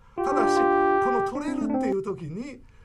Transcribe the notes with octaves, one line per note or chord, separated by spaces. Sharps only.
F4 G4
D4
F4
F4
D4
C4
A3
D4
C4